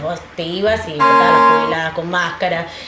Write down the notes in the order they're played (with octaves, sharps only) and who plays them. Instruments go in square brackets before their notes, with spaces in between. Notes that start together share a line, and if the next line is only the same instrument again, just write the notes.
[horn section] A#3 C#4 [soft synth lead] C6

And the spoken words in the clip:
vos te ibas y encontrabas a las jubiladas con máscara,